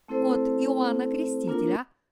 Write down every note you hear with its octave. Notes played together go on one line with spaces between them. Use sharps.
A3 C4 E4 A4 C5
A#3 D4 F4 A#4